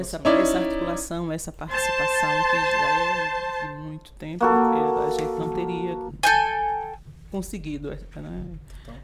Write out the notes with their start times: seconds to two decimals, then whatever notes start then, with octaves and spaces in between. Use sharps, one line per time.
0.25 C#4 D#4 E4 D5
1.69 C5 A5
4.40 A#3 F#4 A4
6.23 A4 G5 G#5